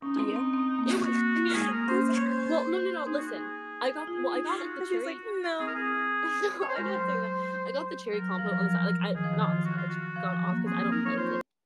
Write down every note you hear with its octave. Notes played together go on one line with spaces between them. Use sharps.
C#4 D#4
C4
C4
C4
A#3
F#4
A#4
G#3 G#4
A#3 A#4
C#4 C5
C5
C#5
C5
D#4 G#4
F#4
G#4
F4
D#4
F4
F#4
C4 G#4
A#4
G#4
C#5
C5
G#3 A#4
C5
F#3
F#3 A#4
F3
F#3
F3
F3
D#3 G#4
F3
D#3
F4
F#4
F4
F#4
F3
F#3
A#3
C4 G#4
D#4 A#4
C#5
F4 C5